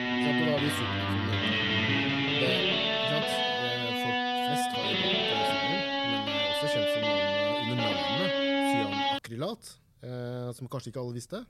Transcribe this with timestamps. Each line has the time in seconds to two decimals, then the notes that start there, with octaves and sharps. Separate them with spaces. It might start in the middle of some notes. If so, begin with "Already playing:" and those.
Already playing: B2
0.58 G2
1.33 G2
1.42 A2
1.52 A2
1.61 G2
1.70 A2
1.89 C#3
2.09 C#3
2.28 D3
2.47 F#3
2.59 G3
2.72 A3
3.22 B3
4.75 B3
4.84 G3
4.93 F#3
5.03 G3
5.13 A3
5.32 C#4
5.50 C#4
6.27 D4
7.03 D4
7.79 C#4
7.85 D4
7.93 C#4
8.92 C#4